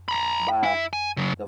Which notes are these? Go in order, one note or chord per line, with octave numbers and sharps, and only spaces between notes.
A#5 B5
E4 E5
G#5
C#3 F#3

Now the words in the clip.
by the